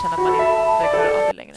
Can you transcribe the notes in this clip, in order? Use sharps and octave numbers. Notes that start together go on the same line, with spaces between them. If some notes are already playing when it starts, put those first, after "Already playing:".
Already playing: B5
F#4
A4
E5
A5
B5
A5
D5
A4
A4 D5